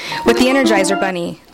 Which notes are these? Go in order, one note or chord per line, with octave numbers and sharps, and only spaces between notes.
A#5
F4
G4
D6
E4
D4
F5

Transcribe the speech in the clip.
with the Energizer Bunny.